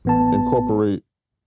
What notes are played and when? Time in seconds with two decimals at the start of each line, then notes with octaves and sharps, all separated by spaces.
0.05 A1 B3 A5